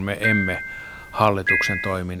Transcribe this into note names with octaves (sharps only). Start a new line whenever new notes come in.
G6 C7
G#6 B6 C7 D#7